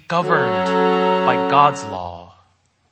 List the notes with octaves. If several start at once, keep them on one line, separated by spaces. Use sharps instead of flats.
F#3 C#4 A4 A#5